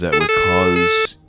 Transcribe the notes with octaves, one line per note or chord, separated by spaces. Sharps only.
A4
G#4
A4
A4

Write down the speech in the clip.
that would cause